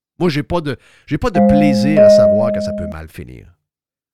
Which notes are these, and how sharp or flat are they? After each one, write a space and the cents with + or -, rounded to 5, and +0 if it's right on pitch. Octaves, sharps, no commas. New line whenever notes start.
G#3 -25 C5 +5 F5 +0
G#4 +0 D#5 +5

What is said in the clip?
Moi, j'ai pas de j'ai pas de plaisir à savoir que ça peut mal finir.